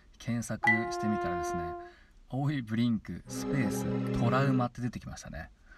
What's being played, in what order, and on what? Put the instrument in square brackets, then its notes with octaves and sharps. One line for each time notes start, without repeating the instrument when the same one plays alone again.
[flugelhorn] F4 [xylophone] G#5 B6
[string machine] B2 G3 C4 G#4 E6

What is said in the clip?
検索してみたらですね青いブリンクスペーストラウマって出てきましたね、